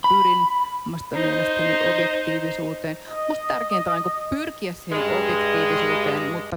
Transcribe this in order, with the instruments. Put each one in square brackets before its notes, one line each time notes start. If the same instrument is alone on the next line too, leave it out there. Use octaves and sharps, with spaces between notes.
[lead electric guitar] B5
[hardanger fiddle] D#4 C5
[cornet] D#5
[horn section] G2 G#3